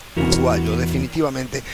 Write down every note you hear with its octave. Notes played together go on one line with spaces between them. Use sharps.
E2 E4 F#4 A#4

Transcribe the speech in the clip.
uruguayo, definitivamente.